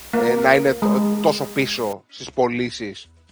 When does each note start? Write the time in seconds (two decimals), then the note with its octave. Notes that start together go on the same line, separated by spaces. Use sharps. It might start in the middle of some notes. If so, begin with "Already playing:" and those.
0.13 A#3
0.82 G#3